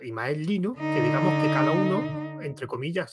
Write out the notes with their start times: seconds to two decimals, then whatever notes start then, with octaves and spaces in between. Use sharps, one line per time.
0.78 D3 D#4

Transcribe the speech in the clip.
y más el Linux, que digamos que cada uno, entre comillas,